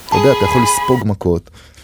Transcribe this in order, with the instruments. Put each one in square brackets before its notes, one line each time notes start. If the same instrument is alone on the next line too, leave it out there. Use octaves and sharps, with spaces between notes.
[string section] G#4 [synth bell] A5 [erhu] B5